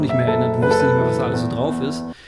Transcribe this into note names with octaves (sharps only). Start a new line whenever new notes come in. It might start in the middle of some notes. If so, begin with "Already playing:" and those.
Already playing: F#1
E5
F#1 A4
F#1 B4
A4
B4
E3
E2
E2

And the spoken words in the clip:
nicht mehr erinnert und wusste nicht mehr, was da alles so drauf ist.